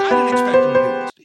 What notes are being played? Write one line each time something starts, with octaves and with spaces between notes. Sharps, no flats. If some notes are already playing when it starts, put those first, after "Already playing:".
Already playing: G4
B3
B3
C5
C5